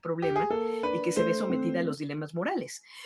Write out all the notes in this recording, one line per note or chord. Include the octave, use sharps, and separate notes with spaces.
G4
G#4
A#3 A4
D4 B4
A3 C5
C4